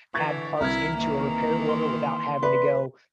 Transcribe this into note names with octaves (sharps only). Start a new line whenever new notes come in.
D3 E3 C#6 G#6 A6
C2 E4 A#5 F6 G#6
D#3 E3 A#3
C6
B4 D5 E5 B5